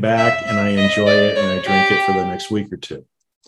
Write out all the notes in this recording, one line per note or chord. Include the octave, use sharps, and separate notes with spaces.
E5
E5
D#5
D5
C#5
G4